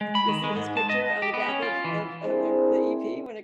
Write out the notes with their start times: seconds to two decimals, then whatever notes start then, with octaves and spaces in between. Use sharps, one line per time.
0.01 G#3
0.15 B5
0.28 D#3
0.44 G#3
0.56 G#2
0.77 A5
0.90 D#5
1.22 G4
1.34 B3
1.48 C#4
1.62 F4
1.85 E3
2.25 C4 D4 E4 G#4 A#4 C5